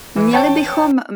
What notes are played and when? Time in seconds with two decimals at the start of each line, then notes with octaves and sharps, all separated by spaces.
0.16 E3
0.33 C#5 G5 A5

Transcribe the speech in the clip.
Měli bychom